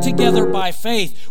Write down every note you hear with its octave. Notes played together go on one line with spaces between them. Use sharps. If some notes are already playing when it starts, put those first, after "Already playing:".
Already playing: F#2 C#3 F3
F#4 G#4
G#4 A#4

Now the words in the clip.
together by faith.